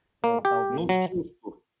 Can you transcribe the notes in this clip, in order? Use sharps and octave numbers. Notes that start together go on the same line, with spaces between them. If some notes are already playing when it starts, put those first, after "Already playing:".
A#3
G4
F#3